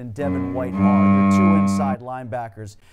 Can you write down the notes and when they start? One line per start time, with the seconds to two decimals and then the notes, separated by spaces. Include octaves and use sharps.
0.20 F#2
0.74 G2